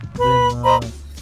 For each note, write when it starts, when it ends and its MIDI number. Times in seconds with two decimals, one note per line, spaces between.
0.18 0.47 71
0.18 0.47 83
0.64 0.74 72
0.64 0.74 75
0.64 0.74 82
0.64 0.74 83